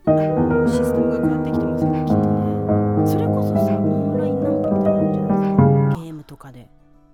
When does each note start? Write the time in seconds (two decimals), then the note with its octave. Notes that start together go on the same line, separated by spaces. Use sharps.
0.07 D#3 D#5
0.29 B4
0.37 E2
0.50 A#4
0.66 A#3
0.73 B4
0.95 E2
1.23 D#3
1.52 E2
1.82 D#3
2.10 G#2
2.40 G#3
2.68 G#2 D#5
2.97 D#3
3.27 G#2
3.55 G3 E5
3.84 D#3
4.13 B3
4.42 D#4 C#5
4.64 D#5
4.71 G3
4.86 D#5
5.00 D#3
5.29 G3
5.58 C#3